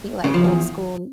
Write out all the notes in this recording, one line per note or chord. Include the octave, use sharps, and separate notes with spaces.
C#3
F3
E2